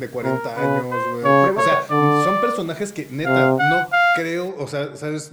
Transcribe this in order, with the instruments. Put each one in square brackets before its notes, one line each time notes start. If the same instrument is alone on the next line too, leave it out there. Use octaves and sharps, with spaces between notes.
[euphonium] C3 [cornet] A#4
[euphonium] C#3 [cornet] B4
[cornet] C5
[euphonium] C#3 [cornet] C#5
[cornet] C#5
[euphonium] D3 [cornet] D5
[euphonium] C3 [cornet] F5
[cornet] F#5
F5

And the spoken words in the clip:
de 40 años, güey. O sea, son personajes que neta no creo, o sea, ¿sabes?